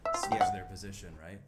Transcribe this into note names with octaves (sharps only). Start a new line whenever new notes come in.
E5
F4
G4
G5
F#5